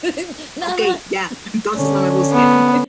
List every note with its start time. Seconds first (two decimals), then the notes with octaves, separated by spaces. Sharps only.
1.75 D3 C#4
2.33 B3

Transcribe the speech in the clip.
nada. Ok, ya, entonces no me busques.